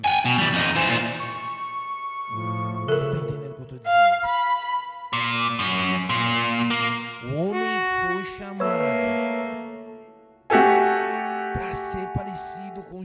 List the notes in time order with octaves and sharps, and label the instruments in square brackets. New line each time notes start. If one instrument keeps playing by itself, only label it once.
[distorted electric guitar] G5 G#5
B2
E3 G3
F2 D#4
E3 C5
A#2 F4
[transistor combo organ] C#6
[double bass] A2 F3
[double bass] C#3 [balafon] A4 A#4 [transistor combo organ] E5
[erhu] F5
B5
[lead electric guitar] A#2
F#2
A#2
A#3
[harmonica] F#4
[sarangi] A3 [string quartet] A#3 [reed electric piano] B4 E6 [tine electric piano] C#5
[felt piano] A3 F#4 G4 A4 G#5